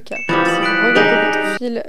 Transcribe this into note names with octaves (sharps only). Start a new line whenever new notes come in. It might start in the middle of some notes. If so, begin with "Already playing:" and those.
C#7 E7
E3 F3 G3 D6 D#6 A6
A6 F#7
F#6 B6 D7
G3 D#4 G#4 G6 A#6 F7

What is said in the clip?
cas. Si vous regardez votre fil